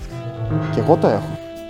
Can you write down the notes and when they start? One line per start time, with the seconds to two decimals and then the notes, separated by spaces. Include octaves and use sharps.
0.10 B2
0.23 A#2
0.36 A2
0.50 G#1 G#2 D#3